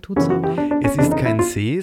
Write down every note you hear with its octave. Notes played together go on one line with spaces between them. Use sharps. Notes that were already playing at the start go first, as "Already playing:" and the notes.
F#2 C#3 E3 C#4
F#4
G4
D4
D4
C#4
F2 C#3 E3 D4
D#4
E4
F4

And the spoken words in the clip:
Tut es aber. Es ist kein See,